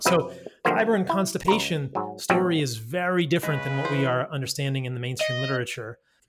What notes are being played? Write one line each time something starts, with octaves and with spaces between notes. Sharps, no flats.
F#2 C3 F3 F#3 B4 E5
D3 F3 G3 A#3 F#4 C5
E4
C#2 A#5
G#2 F#3
A1 B2 F#3 G3 C4 E4
C#3 G#3 B4
E3 C5
D#5